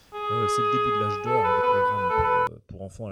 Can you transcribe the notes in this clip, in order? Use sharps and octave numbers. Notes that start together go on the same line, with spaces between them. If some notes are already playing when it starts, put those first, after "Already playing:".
G#4
A4
B4
B4
B4
A4
B4